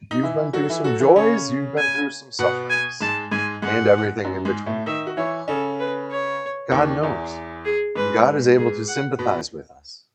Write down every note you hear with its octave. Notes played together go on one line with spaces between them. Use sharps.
D#4
E3 E4
F#3 F#4 A4
E3 E4
F#3 F#4 A4
E3 E4
C#3 C#4 C#5
G#5
B2 B3 F#5
G#5
G#2 G#3 A5
G#2 G#3 G#5
G#2 G#3 F#5
F#2 F#3
G#2 G#3
A2 A3
D#3 D#4 E5
F#4
E3 E4 C#5
C#3 C#4 A4
B4
C#5
D#2 D#3
E2 E3
G#4
G#2 G#3 B4
G#4
F#5
B2 B3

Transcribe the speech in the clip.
You've been through some joys, you've been through some sufferings, and everything in between. God knows. God is able to sympathize with us.